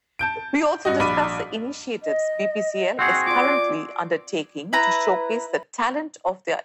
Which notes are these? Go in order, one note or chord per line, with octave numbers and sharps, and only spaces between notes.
A5 G6 D7
G2 F#4 D#5
A#1 D4 B5 B6 D#7
D#5
C4 F#4 G#4 F#5
F4 D5 C6 D6
E4 B4 A#5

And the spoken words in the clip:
We also discuss the initiatives BPCL is currently undertaking to showcase the talent of their